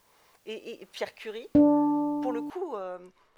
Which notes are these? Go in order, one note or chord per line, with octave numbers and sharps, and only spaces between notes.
D4